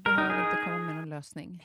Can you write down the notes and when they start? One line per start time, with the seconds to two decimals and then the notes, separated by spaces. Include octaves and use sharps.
0.06 A#4
0.18 D#4
0.30 G#4